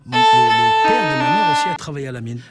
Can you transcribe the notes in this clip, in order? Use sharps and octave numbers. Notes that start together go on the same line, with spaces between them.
A4
A4
D#4
D4